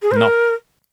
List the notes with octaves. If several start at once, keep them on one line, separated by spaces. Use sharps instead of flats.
G#4
C5
A#4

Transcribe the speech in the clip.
No,